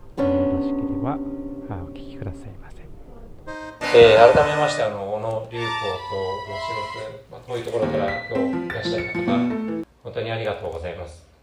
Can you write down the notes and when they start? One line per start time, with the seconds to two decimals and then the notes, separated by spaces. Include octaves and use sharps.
0.17 C3 B3 C#4 D4
3.47 D#4 C5
3.81 A#2 B3 D4 D#5 A5
5.57 A5 A#5 D6 A6
5.94 B5
6.49 E5 B5 C6
7.82 D#2
8.08 B6
8.35 C4
8.53 F3
8.70 A6
8.85 F3
8.98 C#7
9.15 F3
9.28 B2
9.50 A3
9.68 E3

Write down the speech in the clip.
えー、よろしければお聞きくださいませ。えー、改めましてあの小野隆子と申します、まあ、遠いところから今日いらっしゃった方本当にありがとうございます、